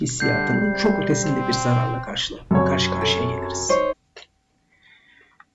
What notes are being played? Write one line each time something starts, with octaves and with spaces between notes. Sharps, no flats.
D3 G3 G6 C7
C3
C4
F#2 C3 C#5
A4
D#4 C5 C#5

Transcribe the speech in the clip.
hissiyatının çok ötesinde bir zararla karşı, karşı karşıya geliriz.